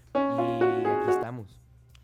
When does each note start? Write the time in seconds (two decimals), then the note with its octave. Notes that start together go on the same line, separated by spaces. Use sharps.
0.15 C#4
0.38 F4
0.61 F#4
0.85 G#4
1.08 F#4